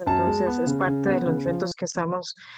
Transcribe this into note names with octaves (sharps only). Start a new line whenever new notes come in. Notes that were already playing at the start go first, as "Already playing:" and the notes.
F#2 A5
G#3
B3
C#3
C#3
B3
C#3
F3